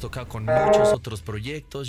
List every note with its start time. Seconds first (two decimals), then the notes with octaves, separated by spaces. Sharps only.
0.48 D#3
0.56 G3
0.64 G#3